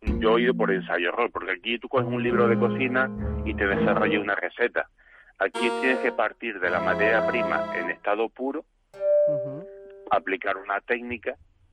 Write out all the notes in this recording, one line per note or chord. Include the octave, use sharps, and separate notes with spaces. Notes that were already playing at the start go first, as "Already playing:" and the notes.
F3 A#3
B2
A#2 F3 G#3 C4
A1 D2 G#2
G#2 D#3 E3 A3 A#3 C#4
A#3 E4 F#4
C5 D#5
F2 G#2 E4 E5
G3